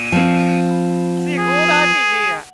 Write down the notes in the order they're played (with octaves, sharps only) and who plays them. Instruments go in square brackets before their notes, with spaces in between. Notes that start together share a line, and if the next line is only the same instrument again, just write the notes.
[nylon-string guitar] F3 C4
[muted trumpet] G#4